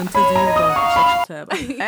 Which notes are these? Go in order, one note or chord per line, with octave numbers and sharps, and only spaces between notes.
C#5 B5
A#5
D#5
D#6
F#5
F5 C#6
B5
F5